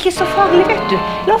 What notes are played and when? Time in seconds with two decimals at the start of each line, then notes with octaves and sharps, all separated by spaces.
0.16 D2 B2 A3 D#5
0.46 F3 F#3 D4 D#4 G4 G#4 C#5
0.77 G#3 A4 F5 C6